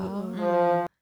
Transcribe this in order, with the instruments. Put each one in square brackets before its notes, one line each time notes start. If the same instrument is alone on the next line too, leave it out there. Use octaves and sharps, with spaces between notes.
[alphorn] F3